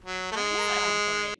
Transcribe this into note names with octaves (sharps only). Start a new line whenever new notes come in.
F#3
A3
G#3